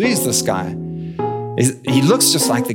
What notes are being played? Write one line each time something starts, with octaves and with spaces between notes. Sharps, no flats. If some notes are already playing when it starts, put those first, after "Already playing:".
E2 C#4 F#4 C5
A#2 G#4
C#3 C#4 D4 E4
B3 C4 A#4